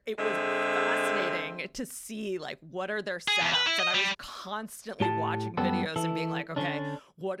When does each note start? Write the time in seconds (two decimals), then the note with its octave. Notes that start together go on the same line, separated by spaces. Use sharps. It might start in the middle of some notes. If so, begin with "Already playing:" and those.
0.19 D3 G#3 C4 G#4 E5
3.28 G#4
3.41 E2
3.54 B4
3.67 E4
3.80 D#5
3.95 G3
5.00 A2 G4 A5
5.57 F#2 G3 B3 A4
5.96 E3 A4
6.56 D3 C#4 D4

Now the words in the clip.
It was fascinating to see like what are their setups and I was constantly watching videos and being like, "Okay, what